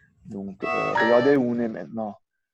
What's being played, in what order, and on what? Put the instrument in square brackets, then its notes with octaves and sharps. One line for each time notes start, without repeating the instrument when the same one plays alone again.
[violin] E5 [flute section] F#5 C#6 D#6
[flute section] G4 A4 [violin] D5 [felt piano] A#5 G#6 A#6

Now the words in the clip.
Donc, euh, regardez où on est maintenant.